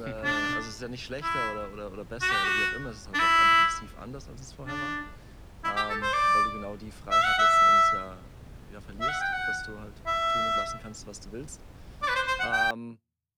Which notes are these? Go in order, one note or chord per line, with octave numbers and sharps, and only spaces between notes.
D4
E4
F#4
G4
F#4
D4
E4
D4
E4
G4
A4
C5
D5
E5
F#5
E5
E5
F#5
G5
F#5
E5
D5
B4
C5
C5
F#5
G5